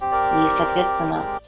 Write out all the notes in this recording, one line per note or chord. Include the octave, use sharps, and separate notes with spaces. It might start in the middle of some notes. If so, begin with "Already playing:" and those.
Already playing: C4 G4
A#4 D5
G#3 C4 G4 A#4 D5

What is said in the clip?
И, соответственно,